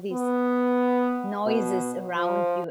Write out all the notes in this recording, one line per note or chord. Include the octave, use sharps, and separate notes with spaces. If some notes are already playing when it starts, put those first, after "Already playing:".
B3
B2
F3